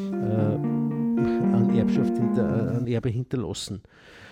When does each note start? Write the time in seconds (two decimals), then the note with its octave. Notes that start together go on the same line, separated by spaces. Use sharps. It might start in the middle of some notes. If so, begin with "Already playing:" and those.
Already playing: G3
0.13 F4
0.38 D3
0.64 A#3
0.91 A#3
1.17 F4
1.43 G3
1.69 A#3
1.95 F4
2.22 G#3
2.49 C3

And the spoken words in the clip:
äh, an Erbschaft hinter, äh, an Erbe hinterlassen